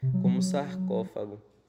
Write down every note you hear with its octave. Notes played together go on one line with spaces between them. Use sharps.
C3
F#3
F#3